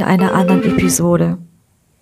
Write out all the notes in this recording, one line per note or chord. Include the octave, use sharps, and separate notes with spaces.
A4
A3 C5
C5
C4 A4
A3
C4 G#4
C4